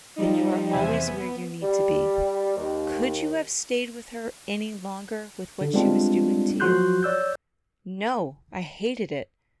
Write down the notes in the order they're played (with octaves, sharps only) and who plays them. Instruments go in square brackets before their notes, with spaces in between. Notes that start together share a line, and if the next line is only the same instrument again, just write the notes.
[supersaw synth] F3 G3 D#4
E2 C3 C5 E5 G#5 D#7
B3
[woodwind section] G3
D#2
[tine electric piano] D3
G3 G#3 B3 C4 D4 F4
F3 F#3 F#4 C6 F#6 G6
C#5 D5 E6 G6